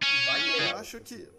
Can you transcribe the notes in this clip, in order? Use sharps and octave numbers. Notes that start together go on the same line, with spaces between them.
C#4
G#4